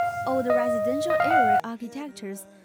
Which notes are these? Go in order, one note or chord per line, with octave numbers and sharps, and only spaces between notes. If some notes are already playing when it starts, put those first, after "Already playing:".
Already playing: F5
D#5
D#5
F5
F#5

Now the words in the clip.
All the residential area architectures